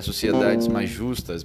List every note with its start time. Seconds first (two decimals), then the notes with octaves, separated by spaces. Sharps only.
0.22 E2
0.33 C3
0.43 A#2